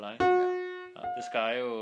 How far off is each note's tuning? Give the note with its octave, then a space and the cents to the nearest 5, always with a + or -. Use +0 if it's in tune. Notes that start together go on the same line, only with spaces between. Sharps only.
F#4 -35
F5 +40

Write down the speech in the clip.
langt. Ja. Ja, det skal jo,